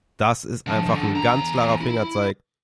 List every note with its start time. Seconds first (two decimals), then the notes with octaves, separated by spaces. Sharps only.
0.67 D3 F3
0.85 D#3 D4
1.16 E2 A#5
1.81 E4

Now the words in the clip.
das ist einfach ein ganz klarer Fingerzeig,